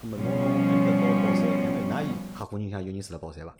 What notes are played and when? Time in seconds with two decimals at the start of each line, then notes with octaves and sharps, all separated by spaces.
0.15 B2 F3 G3 C#4